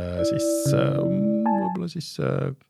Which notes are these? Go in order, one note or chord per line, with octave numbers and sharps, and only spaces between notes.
E4 D5
C#3
G#5 A5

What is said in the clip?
siis võib-olla siis